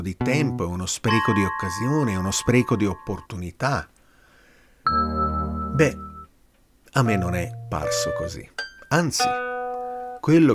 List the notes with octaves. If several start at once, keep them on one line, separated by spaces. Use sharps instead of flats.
B2
A5 C6 C#6 G#6 A#6
D#2 G3 E6
A#2 F5 E6
B4 D5
G6
B3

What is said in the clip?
di tempo, è uno spreco di occasione, è uno spreco di opportunità. Beh, a me non è parso così. Anzi, quello